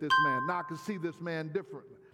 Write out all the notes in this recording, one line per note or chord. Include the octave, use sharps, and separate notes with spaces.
C6 G6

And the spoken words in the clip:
this man. Now I can see this man differently."